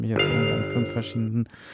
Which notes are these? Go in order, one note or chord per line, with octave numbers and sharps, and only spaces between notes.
G1 F5